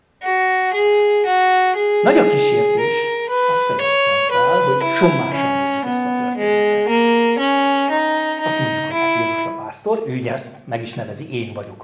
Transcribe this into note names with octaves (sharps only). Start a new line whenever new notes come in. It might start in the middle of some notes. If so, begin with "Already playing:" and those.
F#4
G#4
F#4
G#4
A#4
B4
C#5
B4
E4
C#4
B3
G#3
A#3
C#4
D#4
D#4
E4